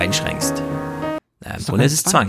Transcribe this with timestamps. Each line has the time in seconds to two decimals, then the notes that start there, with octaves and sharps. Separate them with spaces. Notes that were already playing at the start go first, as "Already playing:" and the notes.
Already playing: E2 D#4
0.10 D#3
0.41 E2 C#4
0.71 D#3
1.02 D#4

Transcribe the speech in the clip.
einschränkst, na, im Grunde ist es Zwang.